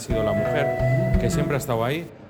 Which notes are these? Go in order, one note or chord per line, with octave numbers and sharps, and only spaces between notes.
D3 E5
A#2
B2
B2
F#3
F#3
E3